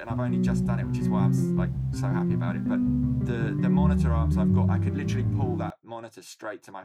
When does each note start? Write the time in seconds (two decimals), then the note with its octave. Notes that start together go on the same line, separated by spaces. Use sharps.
0.10 B2
0.29 F#3
0.47 C2
0.65 C2
0.83 B2
1.01 F#3
1.20 C3
1.38 F3
1.57 C2
1.75 C2
1.93 C3
2.11 F3
2.30 B2
2.48 G3
2.66 B3
2.85 C#2
3.03 B2
3.21 G3
3.40 D3
3.59 F#3
3.76 D#2
3.95 D#2
4.13 D3
4.31 F#3
4.49 G2
4.68 E3
4.86 G3
5.05 A1
5.24 G2
5.42 E3